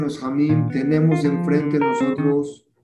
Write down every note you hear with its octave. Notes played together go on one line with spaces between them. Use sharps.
A#2
B3
F4
F3
D3
A#4
C4
D#3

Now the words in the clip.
los Hamim, tenemos enfrente nosotros